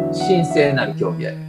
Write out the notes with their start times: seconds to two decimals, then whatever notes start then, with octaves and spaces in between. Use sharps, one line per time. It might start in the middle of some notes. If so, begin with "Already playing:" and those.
Already playing: E2 D3 F#3 E5
0.20 F#5
0.51 E5